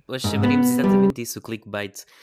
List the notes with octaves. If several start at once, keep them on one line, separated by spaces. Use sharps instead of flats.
G#2
B3
G3